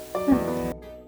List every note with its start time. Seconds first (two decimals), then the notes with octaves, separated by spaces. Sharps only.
0.15 F#3 D5
0.32 E2
0.48 B3